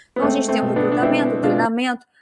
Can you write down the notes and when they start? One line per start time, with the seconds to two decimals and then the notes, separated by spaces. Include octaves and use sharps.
0.16 B3
0.22 G#3 A3 C4
0.48 A3 C4
0.62 B2
0.76 B3 D4
0.91 D4
1.02 G#3 C4 E4
1.43 B2 D4 F4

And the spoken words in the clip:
Então a gente tem o recrutamento, o treinamento,